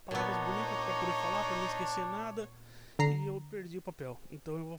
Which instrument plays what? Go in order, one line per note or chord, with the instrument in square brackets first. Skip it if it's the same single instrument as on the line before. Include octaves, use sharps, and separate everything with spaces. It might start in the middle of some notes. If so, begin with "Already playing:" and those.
[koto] A#2 B3 [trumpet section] D4 [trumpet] D#4 [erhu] C#5
[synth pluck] D3 A#5 C7